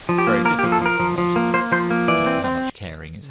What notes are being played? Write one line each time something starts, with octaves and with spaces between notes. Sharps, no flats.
F3
G4
A#3
A#3 A#4
G4
F3
A4
F3 A#4
F3
F3
A#3
A#3 C5
F3 C5
A#3
E3 D5
C4
C4